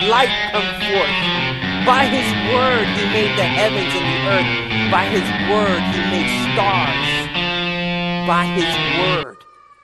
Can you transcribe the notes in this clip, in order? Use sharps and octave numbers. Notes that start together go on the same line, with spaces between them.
F#3
G3
G#3
F#3
G#3
G3
F#3
F3
C3
F#2
G2
G#2
A2
G#2
A2
G#2
G2
F#2
G2
A2
C3
B2
C3
C#3
C3
B2
A#2
A2
G2
G2
F#2
G#2
G2
F#2
G2
B2
C3
A#2
B2
C#3
D3
F3
E3
D#3
C#3
D#3